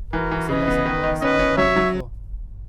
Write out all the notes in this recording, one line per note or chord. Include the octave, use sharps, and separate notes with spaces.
E3 F#4 A#4
E3
C#3 B4 D#5
B3
D#3
D#3
C#4 B4 D#5
C#4
F#3 C#5 E5
F#3